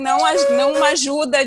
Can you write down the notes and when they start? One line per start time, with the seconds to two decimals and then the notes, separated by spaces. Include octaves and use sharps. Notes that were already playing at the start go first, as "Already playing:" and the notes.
0.06 F#5
0.33 C#5
0.74 C#5